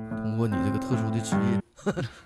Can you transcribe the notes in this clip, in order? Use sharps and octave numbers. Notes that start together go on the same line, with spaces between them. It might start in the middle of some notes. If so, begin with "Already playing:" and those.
Already playing: A2
A2
C4
A2
G2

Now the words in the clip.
通过你这个特殊的职业，